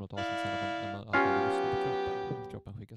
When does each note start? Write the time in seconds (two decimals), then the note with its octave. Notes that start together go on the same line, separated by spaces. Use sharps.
0.17 E4 D5 F5
1.13 F#3 B3 C#4 F4 G4 F5